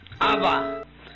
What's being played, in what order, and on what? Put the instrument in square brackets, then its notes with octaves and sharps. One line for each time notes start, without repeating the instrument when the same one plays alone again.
[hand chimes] C#4 G#4 A4 [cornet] E5